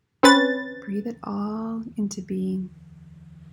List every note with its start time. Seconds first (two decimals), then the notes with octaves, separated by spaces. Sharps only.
0.23 C4 C#4 B4 A6